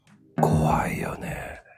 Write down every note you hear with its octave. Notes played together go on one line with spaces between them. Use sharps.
D#2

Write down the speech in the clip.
怖いよね。